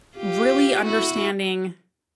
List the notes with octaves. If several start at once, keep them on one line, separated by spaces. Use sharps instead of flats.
F4 G4
E4 F#4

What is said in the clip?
really understanding